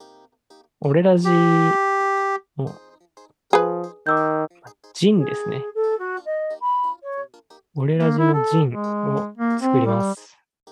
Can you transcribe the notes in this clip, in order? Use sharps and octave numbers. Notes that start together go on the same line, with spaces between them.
G4
F3 G#4 B4 D#6
D#3 D6 E6 G6
G#4
A4
F#4
D#5
B5
C#5
A#3
E4
A4
G#3
A#3
C4
G3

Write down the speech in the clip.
俺ラジの、まジンですね。俺ラジのジンを作ります。